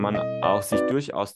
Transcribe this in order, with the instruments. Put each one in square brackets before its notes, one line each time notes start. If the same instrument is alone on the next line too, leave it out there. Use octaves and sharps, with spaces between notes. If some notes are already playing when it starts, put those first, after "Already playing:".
Already playing: [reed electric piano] B2 G3 C4 E4 A4
[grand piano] D#5
D5
[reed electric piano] C4 D#4 F#4 B4 [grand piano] D5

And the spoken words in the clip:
man auch sich durchaus